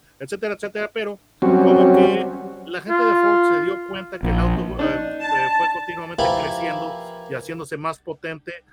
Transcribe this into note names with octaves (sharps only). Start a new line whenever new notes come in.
F#3 G3 C4 C#4 F#4
F4
A#1
D4 D#4
A5
E3 F3 A#3 E4 G4 B5